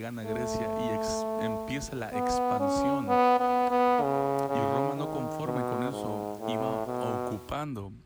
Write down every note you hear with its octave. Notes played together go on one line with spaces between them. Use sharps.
A3
B3
C#4
B3
B3
B3
C#3
C#3
D#3
B2
G#2
A2
B2